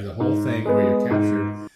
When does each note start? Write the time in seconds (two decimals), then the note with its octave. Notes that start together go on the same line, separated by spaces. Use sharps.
0.20 G#2
0.65 G#3 B3
1.10 G#2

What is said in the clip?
the whole thing where you're captured,